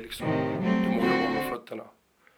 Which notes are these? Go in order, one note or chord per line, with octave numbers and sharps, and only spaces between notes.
A2 C3 D#3
F#3 G3 A3 C4
D3 C4 F#4